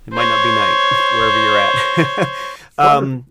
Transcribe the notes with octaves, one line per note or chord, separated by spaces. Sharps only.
C5 C#5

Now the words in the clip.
It might not be night, wherever you're at. um,